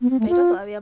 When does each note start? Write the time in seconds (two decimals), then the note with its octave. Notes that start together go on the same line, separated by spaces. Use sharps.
0.01 B3
0.10 C4
0.20 A3
0.29 F4